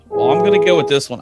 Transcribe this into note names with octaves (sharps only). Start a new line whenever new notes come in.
A2 E3 G#4